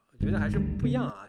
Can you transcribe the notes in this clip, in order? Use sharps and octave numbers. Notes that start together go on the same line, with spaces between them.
F#1 G#2
G#1 D2 D3 G3
C#3 B3